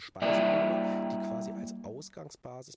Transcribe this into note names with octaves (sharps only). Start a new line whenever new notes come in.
G3 A#3 E4 G4 D5 E5